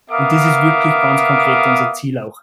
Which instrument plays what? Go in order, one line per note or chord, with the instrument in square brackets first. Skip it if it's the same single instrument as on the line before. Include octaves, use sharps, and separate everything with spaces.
[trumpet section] B3 A#4 E5 F5 D6 D#6